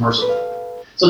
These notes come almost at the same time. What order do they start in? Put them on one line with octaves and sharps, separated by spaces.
A4 B4 G4 F5